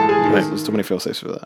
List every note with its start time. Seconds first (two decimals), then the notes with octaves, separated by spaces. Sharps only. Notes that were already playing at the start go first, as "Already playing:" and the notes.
Already playing: A2 E3 G#3 A4 A5
0.09 G#4 G#5
0.24 D#3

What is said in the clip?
Because right. there's too many fail safes for that.